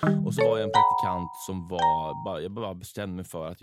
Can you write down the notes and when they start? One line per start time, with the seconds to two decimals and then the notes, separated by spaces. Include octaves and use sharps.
0.03 D#3 G3
0.39 A4 C#5
0.74 F#5 G5 A#5 B5
1.79 G5 A#5